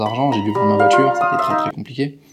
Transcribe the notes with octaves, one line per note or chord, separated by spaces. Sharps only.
B5
A#5
G3
F5
F4
D#6
E5
D#4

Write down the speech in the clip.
argent, j'ai dû vendre ma voiture, c'était très très compliqué.